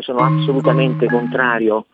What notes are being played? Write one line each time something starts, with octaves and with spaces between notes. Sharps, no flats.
D#3 D#4
D#3 D#4
B3